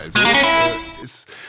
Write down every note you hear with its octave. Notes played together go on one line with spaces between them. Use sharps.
G#3
A#3
C#4
E4